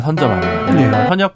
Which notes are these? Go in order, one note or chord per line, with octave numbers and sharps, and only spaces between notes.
F#3
A3
C4
B3